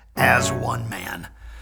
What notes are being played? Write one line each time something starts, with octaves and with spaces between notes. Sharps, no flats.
F#2 C#3 F#3 A3 C#4